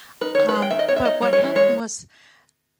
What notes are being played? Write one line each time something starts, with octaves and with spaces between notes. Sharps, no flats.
D#4 B4
D#3 C#5
B4
G#3
G5
D#3 E5
D#5
B3 C#5
E5
D#4 D#5
G3 C#5
C#5
E3
E4
G#3 C#5